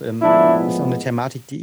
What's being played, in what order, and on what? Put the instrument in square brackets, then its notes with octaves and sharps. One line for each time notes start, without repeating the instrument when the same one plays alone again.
[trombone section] A2 F3 G#3 B3 D4 E4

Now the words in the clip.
Ähm, das ist auch eine Thematik, die